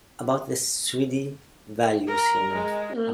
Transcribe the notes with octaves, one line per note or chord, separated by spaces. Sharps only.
A#4
G#3